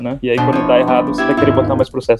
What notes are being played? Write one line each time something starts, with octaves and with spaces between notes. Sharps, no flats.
B2 D4 C5
F3 B3 E4 C#5
G3 B3
E4 G4 B5 D6 G#6
D#2 G#2 E4 F4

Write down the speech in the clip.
né? E aí quando dá errado, você vai querer botar mais processo.